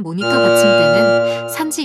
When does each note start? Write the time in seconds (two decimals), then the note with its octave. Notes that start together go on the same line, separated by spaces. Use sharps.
0.21 A#2 F6